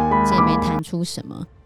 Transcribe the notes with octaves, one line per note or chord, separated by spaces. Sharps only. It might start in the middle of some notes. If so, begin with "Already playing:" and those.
Already playing: D#2 G#5
G#3 B5
B5
D#2 D6